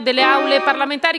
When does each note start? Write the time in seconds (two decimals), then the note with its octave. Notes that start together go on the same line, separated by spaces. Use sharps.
0.19 D#4 F#4 G4 D#5 D6 D#6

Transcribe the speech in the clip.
delle aule parlamentari